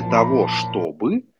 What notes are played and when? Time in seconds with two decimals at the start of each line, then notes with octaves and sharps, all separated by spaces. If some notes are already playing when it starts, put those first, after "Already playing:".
Already playing: A#2 F3 A5
0.10 B5
0.16 A#5
0.42 A5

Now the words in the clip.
того, чтобы,